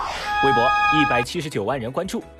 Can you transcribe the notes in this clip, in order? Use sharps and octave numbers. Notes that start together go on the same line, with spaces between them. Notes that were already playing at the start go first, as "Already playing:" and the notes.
G#5 D#6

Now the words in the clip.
微博一百七十九万人关注，